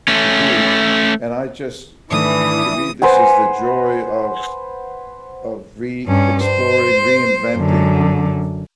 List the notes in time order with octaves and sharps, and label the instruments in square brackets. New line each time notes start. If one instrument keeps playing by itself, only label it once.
[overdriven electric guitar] A3 C#4
[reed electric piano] G#2 D#3 A3 [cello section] E3 [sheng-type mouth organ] D4 E4 [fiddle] D#6
[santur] B4 C5 F#5 G#5
[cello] G2 C#4
C5
F#2 D3